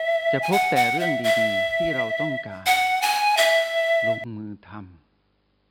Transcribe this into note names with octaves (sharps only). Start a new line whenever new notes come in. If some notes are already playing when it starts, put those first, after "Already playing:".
Already playing: E5
G#5
F#5
F#5
E5
E5
F#5
G#5
E5